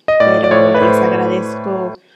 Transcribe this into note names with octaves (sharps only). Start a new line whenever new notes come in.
D#5
A2 D5
D5
A2 C#5
B4
A2 C5
A2